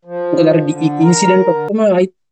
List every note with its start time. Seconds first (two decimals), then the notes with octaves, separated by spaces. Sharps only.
0.05 F3
0.67 D3
1.03 A#4
1.47 D3